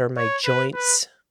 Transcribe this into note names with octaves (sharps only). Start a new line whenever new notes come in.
C#5
B4
B4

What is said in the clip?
are my joints